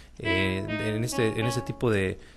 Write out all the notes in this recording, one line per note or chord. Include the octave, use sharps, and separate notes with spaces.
E4
D#4
C#4
C#4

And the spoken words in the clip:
eh, en, este, en este tipo de